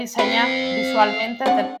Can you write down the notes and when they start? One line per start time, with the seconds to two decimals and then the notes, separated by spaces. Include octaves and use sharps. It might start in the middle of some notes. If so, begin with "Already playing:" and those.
0.19 C4 B4 F5 G5
1.46 C4 D4 F#5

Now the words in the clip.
diseñar visualmente,